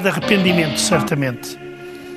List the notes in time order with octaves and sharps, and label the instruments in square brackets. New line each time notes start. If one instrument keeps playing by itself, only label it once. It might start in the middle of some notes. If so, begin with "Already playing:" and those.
[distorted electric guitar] G3 B3 [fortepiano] C5 D5 C6
[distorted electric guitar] A3 C5 [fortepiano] D#4 [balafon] D5 E5 G5
[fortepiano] D#2 D6 [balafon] G#3 E4 G#5